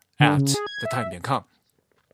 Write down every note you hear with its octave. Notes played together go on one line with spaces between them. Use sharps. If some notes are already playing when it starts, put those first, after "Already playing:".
D3
C#3
G#4
G#6
E5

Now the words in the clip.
at the time 点 com。